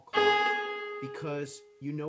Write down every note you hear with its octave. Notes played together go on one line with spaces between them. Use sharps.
G#4